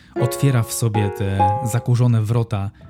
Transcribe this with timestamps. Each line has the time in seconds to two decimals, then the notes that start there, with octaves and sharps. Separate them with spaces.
0.16 F4 G#4 B4 C#5
0.94 F#4 G#4 A#4 G#5
1.39 G4 C5 G#5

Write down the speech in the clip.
otwiera w sobie te zakurzone wrota